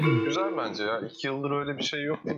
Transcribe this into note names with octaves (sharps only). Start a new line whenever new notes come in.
E4 F4 A4 A#4